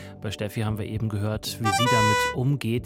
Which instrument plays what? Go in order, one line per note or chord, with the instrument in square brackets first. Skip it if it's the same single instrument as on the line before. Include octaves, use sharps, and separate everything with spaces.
[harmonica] G4
G5
D5
B4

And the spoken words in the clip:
Bei Steffi haben wir eben gehört, wie sie damit umgeht.